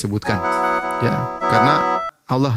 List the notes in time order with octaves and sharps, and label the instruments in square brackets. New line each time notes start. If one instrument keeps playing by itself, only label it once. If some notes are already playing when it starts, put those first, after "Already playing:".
[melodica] F#3 B3 E4 G#5
F#5
F#5
F#3 B3 E4
F#3 B3 E4 E5
F#5
E5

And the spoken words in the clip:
sebutkan. Ya, karena Allah